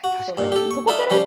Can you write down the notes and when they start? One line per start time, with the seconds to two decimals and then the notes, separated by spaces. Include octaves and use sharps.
0.04 F#4
0.37 G2 A#2
0.52 G4 A4
0.71 C#6
0.88 D4 D#4 F4 A4 E5
1.10 F3 G3 C#4 G4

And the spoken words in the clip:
そ。のそこから